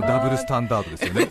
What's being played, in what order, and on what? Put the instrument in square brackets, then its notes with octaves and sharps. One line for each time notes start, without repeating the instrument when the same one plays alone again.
[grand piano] E5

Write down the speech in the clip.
もうダブルスタンダードですよね。